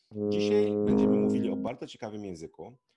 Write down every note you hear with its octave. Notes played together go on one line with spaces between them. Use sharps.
G#2
G#3 C4 A#4